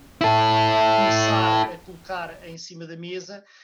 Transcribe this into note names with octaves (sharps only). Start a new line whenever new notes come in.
E4 A4